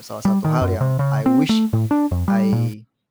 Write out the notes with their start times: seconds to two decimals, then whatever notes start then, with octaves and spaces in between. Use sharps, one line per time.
0.25 G3
0.45 D#3
0.61 F#2
0.81 C3
0.99 C#3
1.26 C4
1.49 A3
1.73 A2
1.91 D4
2.11 F2
2.28 G3
2.53 A#2